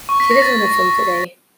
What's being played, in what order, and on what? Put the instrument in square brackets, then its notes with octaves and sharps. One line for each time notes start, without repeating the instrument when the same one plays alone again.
[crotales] C#6
B6
A#6
A6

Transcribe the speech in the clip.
"She doesn't want to film today."